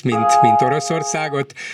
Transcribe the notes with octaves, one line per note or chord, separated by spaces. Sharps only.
G#4 F5